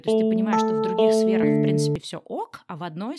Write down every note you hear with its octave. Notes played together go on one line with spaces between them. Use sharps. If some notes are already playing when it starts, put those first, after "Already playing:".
A3
A4
A3
D3